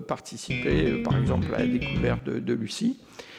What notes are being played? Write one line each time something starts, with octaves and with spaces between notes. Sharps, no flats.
B2
F#1
A#3
C3
F2
D#3
B3
C#3
A#1